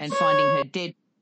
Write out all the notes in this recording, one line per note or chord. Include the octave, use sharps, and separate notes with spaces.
C#5